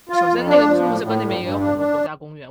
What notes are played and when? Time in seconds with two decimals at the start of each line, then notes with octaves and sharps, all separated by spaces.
0.09 F4
0.27 F2
0.47 D4
0.65 F3
0.84 A2
1.02 A2
1.22 G2
1.41 G2
1.60 D4
1.78 D4